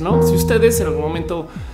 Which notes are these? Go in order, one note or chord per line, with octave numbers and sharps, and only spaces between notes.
E2 A#4